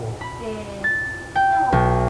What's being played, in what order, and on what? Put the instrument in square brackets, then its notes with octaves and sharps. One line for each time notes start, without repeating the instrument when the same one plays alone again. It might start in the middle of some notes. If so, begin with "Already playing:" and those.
[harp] B5
A6
G5
B1